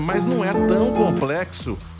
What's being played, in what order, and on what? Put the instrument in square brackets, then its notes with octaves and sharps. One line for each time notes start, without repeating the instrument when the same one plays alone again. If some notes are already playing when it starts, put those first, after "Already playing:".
[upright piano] F3 [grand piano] G#4 G#5
[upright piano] A3 D4 [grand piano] A4 A5
[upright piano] F3 [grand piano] G#4 G#5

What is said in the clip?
Mas não é tão complexo